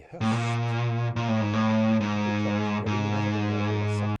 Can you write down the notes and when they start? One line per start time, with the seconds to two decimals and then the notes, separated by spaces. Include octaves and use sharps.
0.21 A2
0.31 A#2
1.16 A#2
1.28 A2
1.41 G#2
1.53 A2
2.01 G#2
2.86 G#2